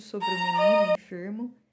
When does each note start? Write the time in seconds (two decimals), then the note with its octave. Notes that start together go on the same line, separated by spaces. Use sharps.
0.22 A#5
0.56 D#5